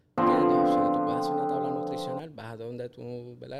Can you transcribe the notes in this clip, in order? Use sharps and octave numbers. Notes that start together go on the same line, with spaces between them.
D3 F3 B3 C4